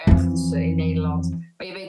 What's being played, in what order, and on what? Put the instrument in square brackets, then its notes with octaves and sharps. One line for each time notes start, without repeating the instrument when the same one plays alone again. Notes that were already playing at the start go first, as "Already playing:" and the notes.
[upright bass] F2 E3